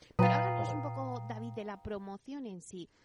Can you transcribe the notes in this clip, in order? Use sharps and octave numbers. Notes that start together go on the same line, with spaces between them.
A#2 F#3 F4 B4 G5 A#5 D#6